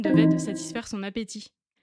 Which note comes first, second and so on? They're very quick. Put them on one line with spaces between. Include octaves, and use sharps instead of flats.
D#4 C4 E3